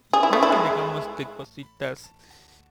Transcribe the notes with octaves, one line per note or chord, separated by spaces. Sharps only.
G#4
E4
A3
E4
G#3